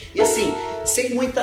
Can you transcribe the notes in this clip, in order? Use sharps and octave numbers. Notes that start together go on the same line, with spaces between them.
E4 F#4 A4 A#4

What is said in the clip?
E assim, sem muita.